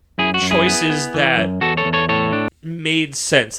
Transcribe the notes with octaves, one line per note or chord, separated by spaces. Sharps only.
F#2 E4 G#4
F#4
F#2
E4 G#4
B3
B3
E3
F#2
E2 F#4 A4
A4 C#5
E2
A4 C#5
A2 A4 C#5
D4